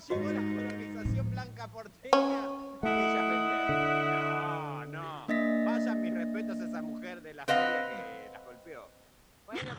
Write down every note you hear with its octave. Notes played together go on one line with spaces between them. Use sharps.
G#2 D#4 F#4 G4 D#5
A2 F3
C#4
A3 E4 D#5 F#5
D3
A#3 D4 D#5 E5 A#6 B6
C4 B4 D#5 F5 F#5